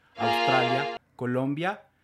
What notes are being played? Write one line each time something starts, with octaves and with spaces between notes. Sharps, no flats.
A#3 F4 G#4 F5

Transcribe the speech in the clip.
Australia, Colombia